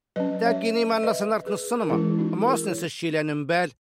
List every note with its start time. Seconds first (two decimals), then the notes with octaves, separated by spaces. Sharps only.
0.16 F#3 C#4 B4 D#5
0.45 C#5 E5
0.92 E5
1.03 B4 D#5
1.46 G#4 B4
1.81 A#4
1.89 E3 G#3 C#4 E4 G#4
2.19 D#4 F#4
2.41 A#4
2.48 E4 G#4
2.68 C#5